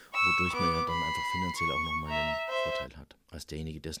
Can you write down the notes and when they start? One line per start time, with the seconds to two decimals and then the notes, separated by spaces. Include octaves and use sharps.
0.14 C#6 E6
0.53 B3 D6
0.89 B5 C7
1.58 C#6
2.06 E5 A#5
2.48 C5 E5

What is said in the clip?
wodurch man ja dann einfach finanziell auch nochmal einen Vorteil hat, als derjenige, der es